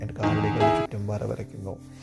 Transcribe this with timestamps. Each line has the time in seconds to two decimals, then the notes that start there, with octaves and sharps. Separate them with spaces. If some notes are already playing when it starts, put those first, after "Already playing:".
0.23 E2 D#3
0.60 E4 G#4